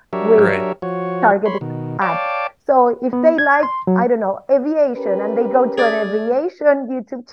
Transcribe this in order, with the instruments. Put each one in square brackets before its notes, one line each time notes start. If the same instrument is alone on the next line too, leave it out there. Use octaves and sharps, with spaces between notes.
[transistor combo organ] F#3 D4 G4 A#4 C#5 E5
F3 F#4 C#5
C#5 B5 C6
B2 D#3
C#5 D5 F5 G5 A5 D6
[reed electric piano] B3
G#6
C6
F#3
[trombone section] C#4 G4 A#4 [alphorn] B4
[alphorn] A3 [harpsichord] G#4 D5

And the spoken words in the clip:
with right targeted ads. So if they like, I don't know, aviation and they go to an aviation YouTube